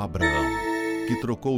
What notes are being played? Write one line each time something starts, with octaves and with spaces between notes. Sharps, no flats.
E4 A4 A#5 A6 A#6 C#7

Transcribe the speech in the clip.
Abraão, que trocou